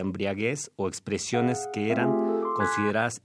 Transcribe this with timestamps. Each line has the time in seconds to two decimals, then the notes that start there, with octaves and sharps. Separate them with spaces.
1.33 G#4 F5 F#5
1.89 A3 C4 F4 E5 F5
2.01 F4 G4 G#4 G#5
2.29 A4
2.43 C6 D6
2.59 G#5 C6 F#6 G#6 B6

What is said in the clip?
embriaguez o expresiones que eran consideradas